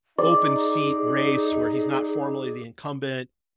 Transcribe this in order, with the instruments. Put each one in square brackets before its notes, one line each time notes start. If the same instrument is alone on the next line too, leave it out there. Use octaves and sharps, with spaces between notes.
[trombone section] D#4 [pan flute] G#4 [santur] D5